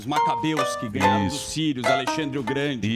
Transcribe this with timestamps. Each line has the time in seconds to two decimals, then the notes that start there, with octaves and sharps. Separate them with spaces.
0.16 A#4 C6
0.57 B3 D5 D#5
1.00 G#4 B4 C5 A5
1.84 B2 E5 F5
2.07 D#4
2.47 D4